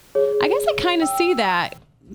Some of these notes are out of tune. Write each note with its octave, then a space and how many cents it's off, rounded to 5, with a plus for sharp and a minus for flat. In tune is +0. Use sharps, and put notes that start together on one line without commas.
G#4 +0 C#5 +0
G5 +0 E6 +0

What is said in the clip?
I guess I kind of see that